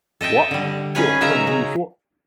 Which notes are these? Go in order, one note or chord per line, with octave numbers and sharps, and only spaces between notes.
A4 D#5 E5 G5
D3 G3
C#4 D#4 G#4 B4 C#5 G#5
C#3 F#3 D#4 A#4 E5 A#5
G#3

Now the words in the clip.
我就这么一说，